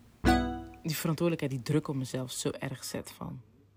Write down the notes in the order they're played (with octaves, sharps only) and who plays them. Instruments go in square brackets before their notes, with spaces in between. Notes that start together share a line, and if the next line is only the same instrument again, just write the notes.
[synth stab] B1 G2 B3 E4 F#5